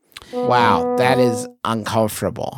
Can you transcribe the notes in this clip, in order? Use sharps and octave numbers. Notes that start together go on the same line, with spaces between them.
B3